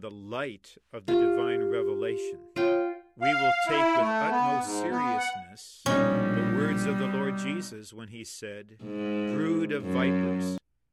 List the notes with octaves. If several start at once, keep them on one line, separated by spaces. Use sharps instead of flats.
F4 G4
F4 C#5 G5
F5
E4
A3
B3
G#2
B3
F#5
A#1 B2 G3 C#4 D#4
G#2
F#2